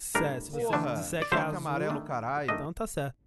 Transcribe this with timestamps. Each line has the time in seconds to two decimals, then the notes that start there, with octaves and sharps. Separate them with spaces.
0.15 A2 G3 D4 A#4
0.73 D3 A3 D4
1.22 D5
1.32 D3 A3 D4 C5
1.90 D#3 A3 D4
2.48 D#3 A3 D4 D#5